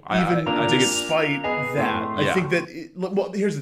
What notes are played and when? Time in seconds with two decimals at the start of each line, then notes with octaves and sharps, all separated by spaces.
0.17 E6
0.46 A#2 A#3 D4 F7
1.21 F7
1.44 B3 G#4 D#5 C7
1.77 A2 A3 C6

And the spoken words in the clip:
I, even I, I think it's despite that, I think that it, well, here's the